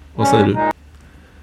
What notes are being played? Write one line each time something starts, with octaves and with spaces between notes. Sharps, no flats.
G2 G3 C#4
A#2 G#3 D#4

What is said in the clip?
Vad säger du?